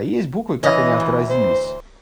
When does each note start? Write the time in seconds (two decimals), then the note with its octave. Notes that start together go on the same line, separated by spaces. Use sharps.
0.63 E3 C#4 D#5
1.00 D2
1.29 C5